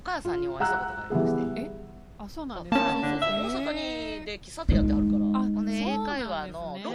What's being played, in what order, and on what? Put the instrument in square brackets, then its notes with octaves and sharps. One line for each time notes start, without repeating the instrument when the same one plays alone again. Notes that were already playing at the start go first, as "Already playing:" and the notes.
[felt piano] F4
F#5 A#5 E6 F#6
E3 G3 B3 G#4
[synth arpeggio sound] A#3 C#4 [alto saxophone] A5
[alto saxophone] D3
E5
[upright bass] G#3 D#4